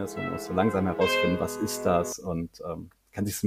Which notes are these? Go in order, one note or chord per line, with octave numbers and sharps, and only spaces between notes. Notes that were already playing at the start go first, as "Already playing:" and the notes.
Already playing: G#2 E3 A3
E5
C5
B2 G#3 C5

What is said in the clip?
ist und man muss so langsam herausfinden, was ist das und ähm, kann sich so